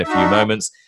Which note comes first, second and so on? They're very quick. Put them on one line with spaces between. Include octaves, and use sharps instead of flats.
E5 D#4 F#4 D4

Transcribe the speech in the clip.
a few moments.